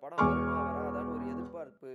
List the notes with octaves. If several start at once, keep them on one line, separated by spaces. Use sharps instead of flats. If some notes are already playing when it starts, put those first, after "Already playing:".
E1 E2 G#5 C#6 D6 F6